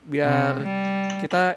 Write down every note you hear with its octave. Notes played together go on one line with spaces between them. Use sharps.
C3
G3